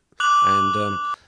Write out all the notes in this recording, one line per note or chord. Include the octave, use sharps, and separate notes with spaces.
D6 F#6 F7 F#7